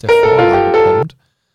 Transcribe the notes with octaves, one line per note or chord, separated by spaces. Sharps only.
A#4
A4
F4
G4
A4